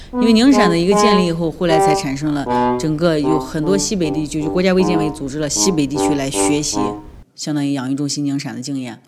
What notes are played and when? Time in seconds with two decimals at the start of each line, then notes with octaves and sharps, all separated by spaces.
0.13 B3
0.52 G#3
0.91 G#3
1.69 G3
2.46 B2
3.23 C3
3.62 D3
4.01 G2
4.40 G2
4.79 G#2
5.56 G#2
5.95 G2
6.33 G2
6.73 G#2